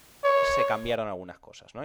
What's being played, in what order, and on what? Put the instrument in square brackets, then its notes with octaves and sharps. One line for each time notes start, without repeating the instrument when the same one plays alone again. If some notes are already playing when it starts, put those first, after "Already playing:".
[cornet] C#5